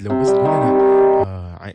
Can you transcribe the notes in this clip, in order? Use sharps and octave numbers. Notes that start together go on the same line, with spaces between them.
C3
G3
D#3
C3
D#3
G3